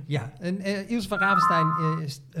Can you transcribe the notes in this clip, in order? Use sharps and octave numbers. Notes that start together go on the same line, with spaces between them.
F6
A6
E6
D#6
C6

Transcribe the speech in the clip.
Ja, en uh, Ilse van Ravenstein is